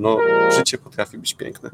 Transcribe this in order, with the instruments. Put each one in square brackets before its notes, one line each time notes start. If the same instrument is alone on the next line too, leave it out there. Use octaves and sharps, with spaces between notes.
[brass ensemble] A#2 F3 G#3 G4 A#4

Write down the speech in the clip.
No, życie potrafi być piękne.